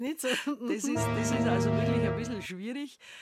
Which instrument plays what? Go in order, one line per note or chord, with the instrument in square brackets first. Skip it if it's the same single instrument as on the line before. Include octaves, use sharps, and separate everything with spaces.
[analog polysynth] D#2 A2 A#3 E5